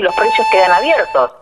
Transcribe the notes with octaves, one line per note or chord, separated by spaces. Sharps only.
A5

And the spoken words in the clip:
los precios quedan abiertos.